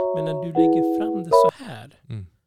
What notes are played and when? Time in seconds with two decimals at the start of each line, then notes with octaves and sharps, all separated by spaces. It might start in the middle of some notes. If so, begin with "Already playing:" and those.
Already playing: F#4 C#5 E5 A#5 C#6
0.55 E4 G#4 B4 F#5
1.31 A#4 C#5 E5 B5